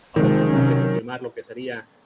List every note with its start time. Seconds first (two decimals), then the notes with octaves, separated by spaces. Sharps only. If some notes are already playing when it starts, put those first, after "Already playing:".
0.16 C3 D#3 F3 G#3 C4
0.50 C3 F#3 C#4